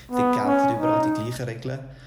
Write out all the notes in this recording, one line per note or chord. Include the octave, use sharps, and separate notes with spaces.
B3
C#4
D#4